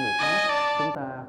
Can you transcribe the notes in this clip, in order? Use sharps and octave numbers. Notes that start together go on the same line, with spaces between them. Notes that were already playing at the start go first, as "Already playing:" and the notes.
Already playing: G#5
D#5
D5 A5